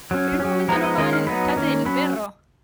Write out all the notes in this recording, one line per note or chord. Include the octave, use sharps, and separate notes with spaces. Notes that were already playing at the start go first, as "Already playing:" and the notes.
F#3 C#4
F#3 C#4
F3 G#3 B3 D#4 A#5
D#5
D#3 G#3 C#4 D#5
F5
F#3 B3 D#4 B5
D#3 A#3 C#4
F#3 C#4 B5